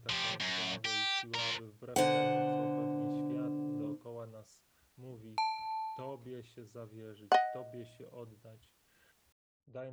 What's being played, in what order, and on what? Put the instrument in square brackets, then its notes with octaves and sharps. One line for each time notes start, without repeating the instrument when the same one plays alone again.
[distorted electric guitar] F3 G4
F#2
G4
F3 A#4
[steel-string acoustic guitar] B2 D3 C5 F#5
[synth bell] A5
[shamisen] D#5 F#5